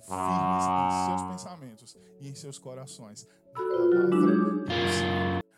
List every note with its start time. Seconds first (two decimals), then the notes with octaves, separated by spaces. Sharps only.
0.10 F#2
3.55 F#4 A4 B5 E6
3.69 F4 B4 C5 D5
3.91 F#3 F#4 F6
4.12 G#3 D4 E4 F#4
4.27 D#4 G#4 C#5 D6 G6
4.68 F#2 F4 A#4